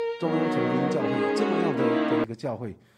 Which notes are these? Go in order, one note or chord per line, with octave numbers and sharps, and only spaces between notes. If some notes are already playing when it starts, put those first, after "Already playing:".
Already playing: A#4
D#3 F#3 B3
D#3 G#3 C#4 G#4
F#4
D#3 A#3 C#4 E4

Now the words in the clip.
中央城福音教会，这么样的的一个教会，